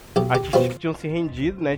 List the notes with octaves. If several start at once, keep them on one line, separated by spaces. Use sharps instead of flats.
B1 G4
G4
B2 G3 C4 F4